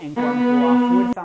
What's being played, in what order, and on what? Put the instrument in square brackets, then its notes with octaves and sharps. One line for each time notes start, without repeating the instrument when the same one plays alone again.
[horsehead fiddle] B3